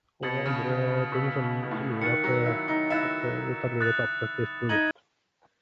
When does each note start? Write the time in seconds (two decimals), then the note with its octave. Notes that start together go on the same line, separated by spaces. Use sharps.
0.23 B2 D#6 A6 C#7 F#7
0.46 C#3
0.68 C#3
1.12 B2 C#6 E6 B6
1.42 C#3
1.63 B2
1.71 A2
2.02 D#3 F#6 A6 C#7
2.24 F#3
2.46 E4
2.68 D#4
2.90 E4 F#6 A6 E7
3.81 D#6 F#6 A6
4.69 D#4 G#6 D#7 F#7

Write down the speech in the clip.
og andre ting som, som gjør at, at, dette blir et attraktivt produkt.